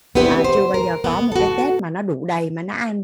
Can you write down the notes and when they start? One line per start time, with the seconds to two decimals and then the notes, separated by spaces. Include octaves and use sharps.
0.15 B3 C4 D4 E4 G4 B4
0.44 C5
0.74 A#4
1.04 B3
1.32 F#4 A4